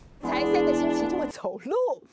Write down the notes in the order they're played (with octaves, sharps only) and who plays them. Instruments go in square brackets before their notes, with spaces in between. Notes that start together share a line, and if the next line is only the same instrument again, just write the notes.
[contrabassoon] E2 [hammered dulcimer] G#3 B3 E4 [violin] D4